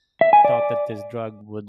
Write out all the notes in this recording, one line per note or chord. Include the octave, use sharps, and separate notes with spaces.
E5
G#5
D5